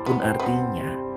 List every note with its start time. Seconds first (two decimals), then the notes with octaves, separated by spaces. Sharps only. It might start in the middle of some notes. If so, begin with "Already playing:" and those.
0.06 B3
0.40 B3